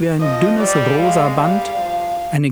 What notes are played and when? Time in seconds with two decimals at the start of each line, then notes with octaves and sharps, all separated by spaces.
0.20 F3 D#5
0.59 G3 D5
0.98 G#3 F5
1.37 G3 F5
1.76 F3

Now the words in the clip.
wie ein dünnes rosa Band, eine